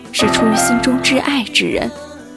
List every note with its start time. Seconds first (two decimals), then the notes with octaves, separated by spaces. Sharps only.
0.19 C2 C3 F3 D#5
0.39 D#5
0.52 G5
0.57 F5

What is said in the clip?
是出于心中挚爱之人，